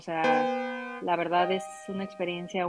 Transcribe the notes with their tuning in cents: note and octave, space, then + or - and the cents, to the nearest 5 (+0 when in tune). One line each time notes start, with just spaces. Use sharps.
B3 -30 C5 -45 G5 +25
D#5 +0 G5 +0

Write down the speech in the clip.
sea, la verdad es una experiencia